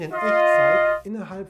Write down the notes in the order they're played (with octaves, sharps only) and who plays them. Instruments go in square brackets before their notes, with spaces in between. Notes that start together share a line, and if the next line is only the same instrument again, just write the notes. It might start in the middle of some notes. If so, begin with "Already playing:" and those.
[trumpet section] F4 D#5